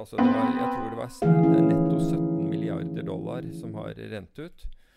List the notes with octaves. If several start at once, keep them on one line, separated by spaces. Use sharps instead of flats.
B3 C4
D3 E3 F3 A3 G#4 F5
F3 C#4 E4
D#4